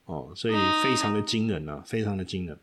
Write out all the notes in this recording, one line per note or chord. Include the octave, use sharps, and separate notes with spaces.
D#4